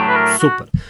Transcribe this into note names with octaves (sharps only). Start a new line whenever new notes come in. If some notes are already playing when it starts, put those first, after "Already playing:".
Already playing: A2 F#3 A3 D4 G4
B4
A#4
F#4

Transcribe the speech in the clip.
super.